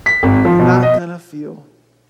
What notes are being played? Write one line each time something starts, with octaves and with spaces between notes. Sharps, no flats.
B6
G#1
F3
B2
D#5